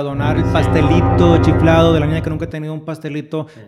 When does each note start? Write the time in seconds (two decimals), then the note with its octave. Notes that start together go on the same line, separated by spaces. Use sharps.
0.14 A1 F2